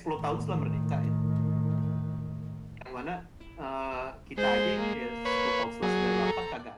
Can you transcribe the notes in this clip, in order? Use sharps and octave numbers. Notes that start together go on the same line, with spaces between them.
A2 D#3
G#3 C5
A#3
B4 C#5
F#3 G#4
A4 A#5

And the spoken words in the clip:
10 tahun setelah merdeka ya. Yang mana eh, kita aja kayak 10 tahun setelah 98 kagak